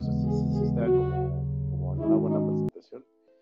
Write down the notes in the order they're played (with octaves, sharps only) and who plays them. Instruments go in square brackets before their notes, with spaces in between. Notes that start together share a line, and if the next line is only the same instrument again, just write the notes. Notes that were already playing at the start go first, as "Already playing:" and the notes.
Already playing: [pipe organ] D#2 C#3 E3 G#3 B3
[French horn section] G#4
G#4
[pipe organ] D#2 C#3 F#3 [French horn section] F#4
[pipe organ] G#2 D#3 G#3 C#4 F#4 [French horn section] E4
[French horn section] D#4